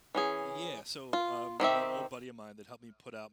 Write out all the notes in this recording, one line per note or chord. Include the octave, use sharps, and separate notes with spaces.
E3 C#4 G#4
F4
D#3 C4 G4 E5